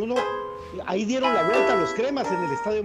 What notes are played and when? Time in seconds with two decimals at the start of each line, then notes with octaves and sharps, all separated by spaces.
0.16 G#4 B4 C5
1.23 E4 E5 G#5 B5
1.54 C#3 A3 G4 B4
2.24 D4 A#4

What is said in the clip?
uno, ahí dieron la vuelta a los cremas en el Estadio